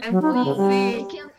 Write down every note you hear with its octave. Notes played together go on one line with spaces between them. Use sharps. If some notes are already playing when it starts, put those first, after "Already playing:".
F#3
D#4
B3
C#3
G3